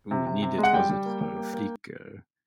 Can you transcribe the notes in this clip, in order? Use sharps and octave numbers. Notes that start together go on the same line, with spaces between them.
C3
C3
C3
G#3
F#5
G3 G5
G3
A#3
G3
A#3
A#3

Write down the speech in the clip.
ou ni les trois autres euh, flics